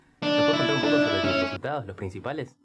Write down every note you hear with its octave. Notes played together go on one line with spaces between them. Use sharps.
D4
E4
D4
E4
C#4